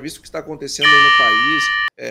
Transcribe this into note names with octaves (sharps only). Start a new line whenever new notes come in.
D6 A6 A#6 D7 F#7 G7